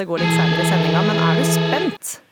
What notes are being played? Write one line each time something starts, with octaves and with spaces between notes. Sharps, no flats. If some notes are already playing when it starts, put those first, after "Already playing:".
E3 G#4 A4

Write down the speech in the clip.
det går litt seinere i sendinga. Men er du spent?